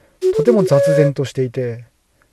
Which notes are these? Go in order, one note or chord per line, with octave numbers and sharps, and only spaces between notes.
F#4
A4
F#4
F#4
C#5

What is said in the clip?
とても雑然としていて